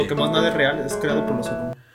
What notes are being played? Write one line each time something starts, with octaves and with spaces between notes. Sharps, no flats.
B2 A3
F#3 A3
G#2
F#3
G#2 G#3
D#3 F#3 A3
A2
E3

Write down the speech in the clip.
Pokémon nada es real, es creado por los Urum.